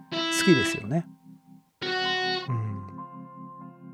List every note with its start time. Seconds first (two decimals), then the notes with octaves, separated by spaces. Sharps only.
0.13 E4
1.82 F#4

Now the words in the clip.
好きですよね。うん。